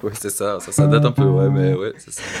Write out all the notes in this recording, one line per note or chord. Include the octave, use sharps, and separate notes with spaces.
D3
C#3